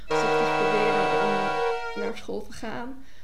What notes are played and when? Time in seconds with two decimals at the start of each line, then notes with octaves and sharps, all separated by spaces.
0.11 D#3 A#4 B4 C#5 E5 F#5 G5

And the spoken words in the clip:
ochtends proberen om naar school te gaan.